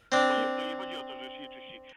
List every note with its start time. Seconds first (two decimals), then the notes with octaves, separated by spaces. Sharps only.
0.12 C4 D4